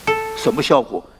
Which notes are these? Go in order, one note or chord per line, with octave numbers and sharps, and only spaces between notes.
A4